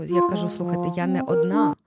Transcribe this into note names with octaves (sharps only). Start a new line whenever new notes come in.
F4
G#3
F3
C4
A#4
D4